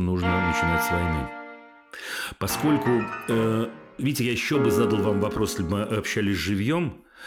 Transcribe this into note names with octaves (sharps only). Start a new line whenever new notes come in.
A#3 D4
B1 F#2 A#2 A#4 G5 E7
G2 G#3 G#4 E5 A5
A1 A#2 A#5 D6 A6 A#6
E6 D#7
D#6 F#6 D#7 E7
B1 D#3 G3 C5 C#5 C6
G#3 A#3 C#4 G#4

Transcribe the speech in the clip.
нужно начинать с войны. Поскольку э, Видите, я еще бы задал вам вопрос, если бы мы общались живьем.